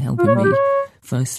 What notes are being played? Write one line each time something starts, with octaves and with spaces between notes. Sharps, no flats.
F4
C#5
G3
G4
C#5